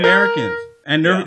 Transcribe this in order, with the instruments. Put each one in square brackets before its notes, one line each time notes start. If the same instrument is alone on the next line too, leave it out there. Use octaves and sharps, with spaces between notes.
[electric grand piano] A#4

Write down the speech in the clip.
Americans. And they're Yeah.